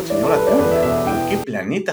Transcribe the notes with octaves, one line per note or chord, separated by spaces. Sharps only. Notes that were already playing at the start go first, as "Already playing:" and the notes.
Already playing: E3
E4 D5
A4
G3 B4
D5
E2 B4
E5
B2 E5
E4 G5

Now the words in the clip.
el señor Acuña? ¿En qué planeta